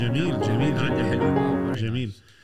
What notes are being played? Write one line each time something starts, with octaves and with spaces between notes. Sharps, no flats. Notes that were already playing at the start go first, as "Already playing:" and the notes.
Already playing: C#2 C#3 F#3
C#4
C#2 C#3 F#3 D#4
G#4
D#2 D#3 F#3
D#2 D#3 F#3
C#2 C#3 F#3 A#4
G#4
C#3 F#3 G#4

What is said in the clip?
جميل، كانت جميل جداً. حلوة. واو جميل nice.